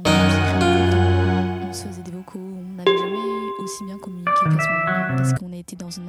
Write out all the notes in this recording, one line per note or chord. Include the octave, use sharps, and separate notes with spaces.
F#2 D#3 D#4 F#5 G#5
F4
G4
D5
D#3
E5
F#3
C3